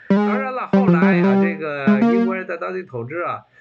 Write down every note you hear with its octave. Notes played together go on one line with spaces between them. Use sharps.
G3
G#3
G3
F3
G3
F3
G3
G#3
A#3